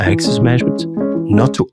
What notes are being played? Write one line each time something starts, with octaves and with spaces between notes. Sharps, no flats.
E3
G#3 C#4
E3
G#3 C#4
E3
G#3 C#4
E3
G#3 C#4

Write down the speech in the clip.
access management not to